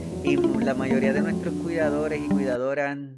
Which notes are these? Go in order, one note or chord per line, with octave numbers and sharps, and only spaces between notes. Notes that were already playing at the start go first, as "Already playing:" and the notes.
Already playing: F1 E2
F#3
D2 F4
F4
G#3 E4
A3
G#3 A#3
A#1
A#3
F#3
A3
F#3 G#3
F2
D3
D3
D2
D3
D3
G3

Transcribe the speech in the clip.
Y la mayoría de nuestros cuidadores y cuidadoras